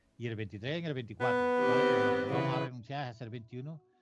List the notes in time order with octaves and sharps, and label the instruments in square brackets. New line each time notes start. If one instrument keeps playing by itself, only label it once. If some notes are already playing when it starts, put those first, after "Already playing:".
[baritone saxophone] B3
[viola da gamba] D#3 C4 G4
C#3 E3 B4